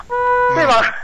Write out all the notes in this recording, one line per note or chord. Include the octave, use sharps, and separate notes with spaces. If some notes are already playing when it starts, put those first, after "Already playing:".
B4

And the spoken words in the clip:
对吧？